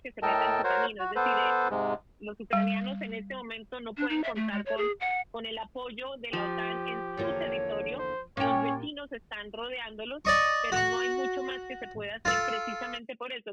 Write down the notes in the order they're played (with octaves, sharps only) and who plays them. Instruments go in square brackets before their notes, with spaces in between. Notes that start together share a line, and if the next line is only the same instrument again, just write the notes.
[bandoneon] A2 A4 A#4 D#5 G5 A5
F#4 A#4 C5 C#5
F#4
B3 A4 B4 C5
G#2 C3 G#3
[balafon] G3
[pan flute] D4
D#4
E5
A3
G#3
C#5
G#4
F#5
[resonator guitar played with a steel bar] F3 [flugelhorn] G4
[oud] E2 D3 A#3 [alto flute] C#5
[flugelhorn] C5
[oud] A#2 G4 [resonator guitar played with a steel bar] A#3 G5 [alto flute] C#4 [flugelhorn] C#5
[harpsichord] D5 D#5 C#6
F#4 C#6
F4 A4